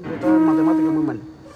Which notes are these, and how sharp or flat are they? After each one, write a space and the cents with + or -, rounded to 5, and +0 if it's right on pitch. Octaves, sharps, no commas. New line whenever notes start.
D#4 +30